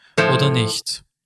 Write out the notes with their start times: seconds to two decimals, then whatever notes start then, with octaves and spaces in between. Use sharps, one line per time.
0.18 A2 F3 A4 C5